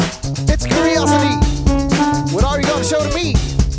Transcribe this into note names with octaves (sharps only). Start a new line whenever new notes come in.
E4
D4
C#4
D4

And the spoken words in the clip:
It's curiosity. What are you gonna show to me?